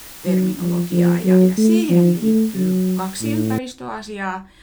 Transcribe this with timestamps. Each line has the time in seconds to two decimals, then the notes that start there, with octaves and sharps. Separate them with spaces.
0.27 F#3
0.60 F3
0.93 F3
1.25 F#3
1.58 A3
1.90 F3
2.23 A3
2.55 F#3
3.21 A2